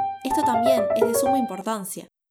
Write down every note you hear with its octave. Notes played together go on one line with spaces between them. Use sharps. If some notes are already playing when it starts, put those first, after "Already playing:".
Already playing: G5
A5
A5
F5
E5
D5
E5
A#4
C#5
G5